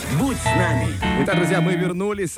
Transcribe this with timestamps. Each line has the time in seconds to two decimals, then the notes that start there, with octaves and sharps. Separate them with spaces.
0.46 B1 A#2 A#4 E5 A5
1.02 F#3 A3 D#4 F4 F#4 A4
1.32 E3 D4 D#4 F4